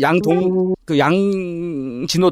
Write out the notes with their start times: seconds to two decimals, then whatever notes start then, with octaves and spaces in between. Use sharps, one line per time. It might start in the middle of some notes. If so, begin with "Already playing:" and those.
0.21 G#3
0.31 G4
0.41 F#3